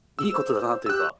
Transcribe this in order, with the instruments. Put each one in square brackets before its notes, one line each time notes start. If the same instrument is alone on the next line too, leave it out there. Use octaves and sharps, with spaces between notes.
[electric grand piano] E6
[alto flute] C5
[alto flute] G4 [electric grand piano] E6 F#6